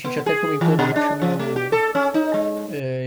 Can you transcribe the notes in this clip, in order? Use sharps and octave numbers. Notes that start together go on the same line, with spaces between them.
B3
G#4
E3
B2
D4
F3
A3
G4
A4
C#4
D#4
G#3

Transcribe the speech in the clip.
a gente até comentou no último é,